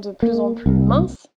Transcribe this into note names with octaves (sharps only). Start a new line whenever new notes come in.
A#3
C2